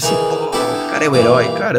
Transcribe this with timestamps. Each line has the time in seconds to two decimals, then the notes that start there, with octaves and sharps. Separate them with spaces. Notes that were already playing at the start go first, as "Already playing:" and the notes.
0.02 D#3 E3 G#4
0.52 B3 D4 E4 G4 A4
1.13 G2 A#2 E3 D6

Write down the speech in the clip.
sinto, pô, o cara é o herói. Cara,